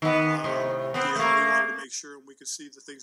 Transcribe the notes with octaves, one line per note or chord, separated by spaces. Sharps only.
D#3 B3
A2 C3
B3 C4
A3 A#3